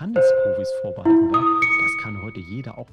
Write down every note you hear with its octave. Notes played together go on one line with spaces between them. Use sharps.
C5
E4
D#6
C#7